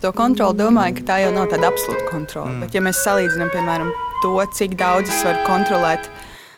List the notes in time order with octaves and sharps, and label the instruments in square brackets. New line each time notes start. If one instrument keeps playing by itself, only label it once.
[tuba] G#3
B2
[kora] G#3
B4
C5
[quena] F#6
C#5
B4
G6
C#5
A#5
B5
A#4
B5
C6
[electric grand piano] G#3 F#4 D7 [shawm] B4
[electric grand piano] E4 G#4 D7 [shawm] G5
[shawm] G5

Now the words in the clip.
to kontroli domāju, ka tā jau nav tāda absolūta kontrole. Mm. Bet, ja mēs salīdzinām, piemēram, to, cik daudz es varu kontrolēt